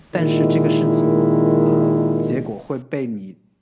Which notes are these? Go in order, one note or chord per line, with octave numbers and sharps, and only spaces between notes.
A#2 D#3 G#3 E4